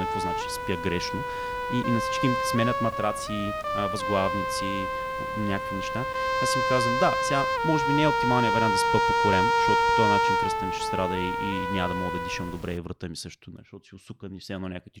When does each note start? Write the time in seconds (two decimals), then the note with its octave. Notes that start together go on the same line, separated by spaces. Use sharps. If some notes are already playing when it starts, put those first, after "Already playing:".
Already playing: A4
0.41 B4
1.84 C5
2.56 C#5
2.92 C#5
3.27 D#5
3.64 D5
3.99 C5
6.14 C5
7.57 A#4
10.44 A4
10.79 A4
11.16 A#4
11.52 B4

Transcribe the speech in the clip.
какво значи спя грешно. И, и на всички им сменят матраци, възглавници, някакви неща. И аз им казвам, да, сега може би не е оптималният вариант да спа по корем, защото по този начин кръста ми ще страда и, и няма да мога да дишам добре и врата ми също, нали, защото си усукан и все едно някак ти